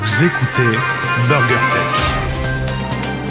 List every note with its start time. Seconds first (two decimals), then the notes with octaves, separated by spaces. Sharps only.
0.01 D#4
0.12 D4
0.22 D#4
0.32 G4
0.54 F4
0.65 G4
0.76 D#4
0.81 F4
0.86 G4
1.07 F4
1.29 F4
1.39 G4
1.50 A4
1.61 C5
1.71 D5
1.93 D#5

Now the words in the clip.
Vous écoutez Burger Tech.